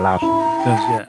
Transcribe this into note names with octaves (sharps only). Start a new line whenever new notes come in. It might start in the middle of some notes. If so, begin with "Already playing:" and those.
Already playing: A#5
E4 B5
A#5
G5
A#5
A5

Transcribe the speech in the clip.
lot. Does, yeah.